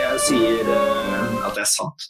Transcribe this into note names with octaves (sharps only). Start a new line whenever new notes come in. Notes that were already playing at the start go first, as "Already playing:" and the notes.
Already playing: D5
D3 F3 A3 D4
G#3 C#4 C#5
G3 B3 D4 C5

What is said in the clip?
jeg sier uh, at det er sant.